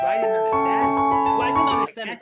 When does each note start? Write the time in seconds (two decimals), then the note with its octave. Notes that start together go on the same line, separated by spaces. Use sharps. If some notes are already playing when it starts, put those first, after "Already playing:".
Already playing: E5 G5
0.22 A4
0.52 C#4 C#6
0.81 C#4 C#6
0.97 C#6
1.11 C#5 B5
1.26 A5
1.41 C#4 B5
1.56 C#6
1.71 A4 D6